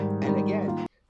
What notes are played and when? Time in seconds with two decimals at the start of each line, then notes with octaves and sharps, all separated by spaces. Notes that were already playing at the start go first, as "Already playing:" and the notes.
Already playing: G#2 D#3 G3
0.22 G#2 D#3 G3
0.66 D#3 A#3 F4